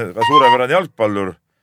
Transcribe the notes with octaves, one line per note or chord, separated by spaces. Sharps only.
A#5
C6
A#5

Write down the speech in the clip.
ka suurepärane jalgpallur